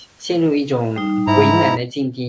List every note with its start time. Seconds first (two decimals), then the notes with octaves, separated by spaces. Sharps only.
0.96 G3 D#4
1.27 G#2 E4 A#5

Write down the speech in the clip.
陷入一种为难的境地。